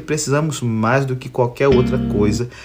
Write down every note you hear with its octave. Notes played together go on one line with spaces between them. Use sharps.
C2 A#3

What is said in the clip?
precisamos mais do que qualquer outra coisa